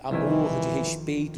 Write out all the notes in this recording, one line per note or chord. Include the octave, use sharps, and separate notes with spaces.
C2 F2 D#3 E3 E5 G#5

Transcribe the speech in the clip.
amor, de respeito,